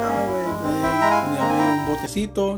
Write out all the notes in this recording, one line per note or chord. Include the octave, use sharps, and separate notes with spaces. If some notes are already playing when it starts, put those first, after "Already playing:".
Already playing: A#3
C#4
E4
G#3
C4
E4 E5 G5
G#3 A#5
F5 G#5
C4
A#3 A#5
G#5
E4 G5 A#5
E4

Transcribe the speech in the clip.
ah, güey, dame un botecito,